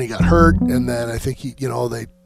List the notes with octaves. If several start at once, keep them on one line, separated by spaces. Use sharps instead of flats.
F1 F3
F#3
B3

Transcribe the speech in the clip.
He got hurt, and then I think he, you know, they